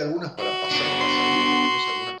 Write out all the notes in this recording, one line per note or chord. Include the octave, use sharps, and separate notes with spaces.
F#4
B3 D4
C6